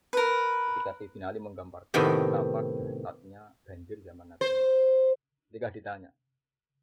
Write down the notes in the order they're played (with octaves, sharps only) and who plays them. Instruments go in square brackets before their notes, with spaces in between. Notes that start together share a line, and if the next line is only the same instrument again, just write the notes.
[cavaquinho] A#4 B4
[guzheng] A2 C3 D#3 A3 B3
[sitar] C5